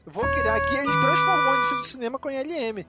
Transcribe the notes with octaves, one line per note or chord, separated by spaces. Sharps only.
D#1 C#5
D#3 C#4 B4 D6